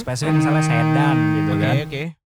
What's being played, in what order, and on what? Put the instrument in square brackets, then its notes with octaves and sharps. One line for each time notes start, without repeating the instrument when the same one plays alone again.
[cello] D#3 D#4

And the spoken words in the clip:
Spesifik misalnya sedan gitu Oke, kan oke.